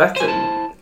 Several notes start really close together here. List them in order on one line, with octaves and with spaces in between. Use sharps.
C5 G#5 E4 A5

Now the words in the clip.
Att